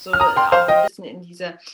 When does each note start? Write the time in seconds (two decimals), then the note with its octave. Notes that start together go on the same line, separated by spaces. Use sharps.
0.13 F6
0.20 A#5 D#6
0.36 G5 C6
0.52 C5 F5
0.68 D#5 G5